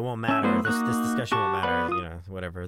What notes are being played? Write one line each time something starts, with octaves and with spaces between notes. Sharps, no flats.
C#4 E5
F#3 A3 B3 E4 C5
A#3 D#4 F#4 F#6
F#4 G4 A5 C#6
B3 B4 D5 F#5 B5
F4 D#6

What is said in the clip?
won't matter. This this discussion won't matter. You know, whatever.